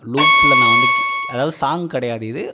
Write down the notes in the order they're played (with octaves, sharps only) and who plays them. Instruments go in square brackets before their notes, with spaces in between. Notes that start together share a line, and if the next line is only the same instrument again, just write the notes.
[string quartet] C#6